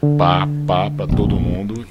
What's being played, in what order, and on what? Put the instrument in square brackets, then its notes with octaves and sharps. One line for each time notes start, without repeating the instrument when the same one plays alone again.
[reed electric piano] D3
[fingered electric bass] E1 A#1